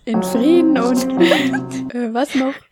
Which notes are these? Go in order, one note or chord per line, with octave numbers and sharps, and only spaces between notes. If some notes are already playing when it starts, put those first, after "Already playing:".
F#3
C4
C4
F#3
C4
F#3
C3
C3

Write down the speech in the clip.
In Frieden und äh, was noch?